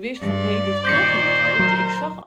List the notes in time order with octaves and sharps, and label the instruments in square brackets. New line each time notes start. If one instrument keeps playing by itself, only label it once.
[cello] G2 [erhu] D5
[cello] A#2 D#3 [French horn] C5 [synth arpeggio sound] G6 C#7
[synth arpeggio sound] F#3 [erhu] A#4